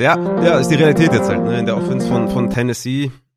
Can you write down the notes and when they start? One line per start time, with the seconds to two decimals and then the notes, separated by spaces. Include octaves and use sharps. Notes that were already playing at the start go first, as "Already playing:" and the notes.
0.14 F3
0.26 G3
0.37 F3 A#3
0.84 G3 C4
0.95 F3 A#3
1.07 G3 C4
1.19 G3 C4
1.30 F3 A#3
1.53 G3
1.77 F3
1.88 G3
2.00 F3 A#3
2.11 G3 C4